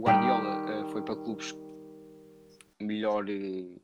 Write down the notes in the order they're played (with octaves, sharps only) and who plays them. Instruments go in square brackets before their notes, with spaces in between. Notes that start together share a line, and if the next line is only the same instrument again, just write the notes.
[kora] D#3 G3 G4